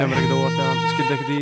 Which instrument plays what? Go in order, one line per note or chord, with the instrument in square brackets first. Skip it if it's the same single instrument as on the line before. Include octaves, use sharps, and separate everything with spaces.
[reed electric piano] A#2 E3 [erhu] A#4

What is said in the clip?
kemur ekkert óvart ef hann skildi ekkert í